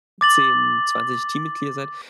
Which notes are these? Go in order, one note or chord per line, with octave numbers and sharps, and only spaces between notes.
D6 A6 F#7